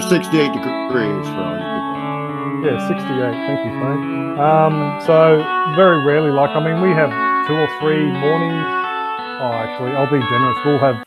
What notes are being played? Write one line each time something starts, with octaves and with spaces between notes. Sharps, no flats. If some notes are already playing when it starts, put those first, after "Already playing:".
Already playing: F#3 A3
C#4
E4
D3
A3
C#4
D3
C#3
G3
C#4
E4
C#3
E3
G3
D4
B3
F#4
C#5
B3
A3
C#4
F#4
B4
F#3
C#4
F#4
A4
B3
D4
A4
C#5
B3